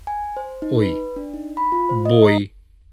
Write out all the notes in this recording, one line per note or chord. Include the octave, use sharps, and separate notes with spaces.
G#5
C5
D#4
B4
D4
D#4
B5
F4
C5
D#5
A#5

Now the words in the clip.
Oi, boi,